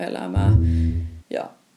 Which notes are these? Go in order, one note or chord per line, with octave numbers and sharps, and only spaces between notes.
F2
A2
E2